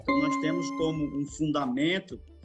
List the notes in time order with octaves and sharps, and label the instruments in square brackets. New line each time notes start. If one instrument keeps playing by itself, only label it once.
[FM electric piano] C#4 C6 C7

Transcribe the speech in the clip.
Então, nós temos como um fundamento